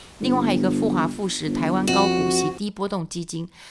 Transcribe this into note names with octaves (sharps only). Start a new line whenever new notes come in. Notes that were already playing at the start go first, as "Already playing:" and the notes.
G1
G1
F2 F#4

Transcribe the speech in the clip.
另外还有一个富华富时台湾高股息低波动基金，